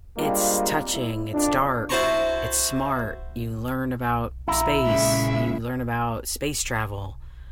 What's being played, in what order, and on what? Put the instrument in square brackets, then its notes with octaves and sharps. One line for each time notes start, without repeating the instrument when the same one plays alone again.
[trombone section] G3 G#3 A#3 C4 D4 F4
E4
F2 D4
[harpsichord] E4 F#4 C5 A5 A#5 C#6
[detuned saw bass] A#1 [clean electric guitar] E4 [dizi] A#5
[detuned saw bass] A#2 [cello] C#3 G#3 [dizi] E5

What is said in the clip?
It's touching, it's dark, it's smart. You learn about space, you learn about space travel,